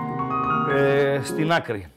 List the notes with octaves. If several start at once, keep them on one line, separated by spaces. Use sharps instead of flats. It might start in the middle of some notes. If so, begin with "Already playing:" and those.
Already playing: C3 D#3 A#3 F#5 A#5 C6
C3
C#6
D#6
D#6
D#3 A#3 F6
G#6
C#3
F3 G#3